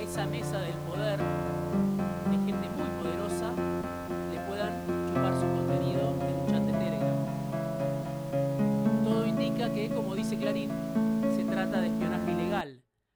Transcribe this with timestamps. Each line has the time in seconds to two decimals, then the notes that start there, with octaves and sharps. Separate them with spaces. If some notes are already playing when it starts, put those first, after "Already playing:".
Already playing: F2
0.15 D3
0.41 D3
0.67 F2
0.94 D3
1.20 F2
1.45 D3
1.72 G3
1.99 F2
2.25 G3
2.52 F2
2.78 F2
3.04 F2
3.30 F3
3.57 F2
3.83 F2
4.10 F2
4.37 F3
4.62 F3
4.88 F2
5.15 C3
5.41 F3
5.68 C#3
5.94 C#3
6.20 C#3
6.47 G#3
6.73 E3
7.01 C#3
7.27 C#3
7.52 E3
7.79 C#3
8.05 C#3
8.32 C#3
8.59 G#3
8.85 A3
9.10 E3
9.37 C#4
9.64 C#4
9.91 C#4
10.17 A3
10.42 C#4
10.69 E3
10.95 A3
11.23 C#4
11.48 E3
11.75 A3
12.01 F2
12.27 F3